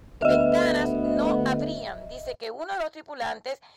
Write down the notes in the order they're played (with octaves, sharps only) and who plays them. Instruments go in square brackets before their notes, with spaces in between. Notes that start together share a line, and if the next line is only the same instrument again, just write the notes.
[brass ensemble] D2 B3 [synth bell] D#5 E5